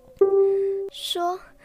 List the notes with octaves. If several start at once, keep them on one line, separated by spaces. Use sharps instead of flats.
G4